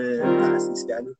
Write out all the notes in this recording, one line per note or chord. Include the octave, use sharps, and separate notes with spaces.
D#3 G3 C4 F4 A#4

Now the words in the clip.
تأسیس کردیم.